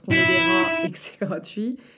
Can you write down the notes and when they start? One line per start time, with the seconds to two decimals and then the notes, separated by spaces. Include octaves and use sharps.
0.11 E4